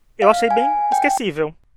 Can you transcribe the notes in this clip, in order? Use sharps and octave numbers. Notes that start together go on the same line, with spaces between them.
F5
G#5
G5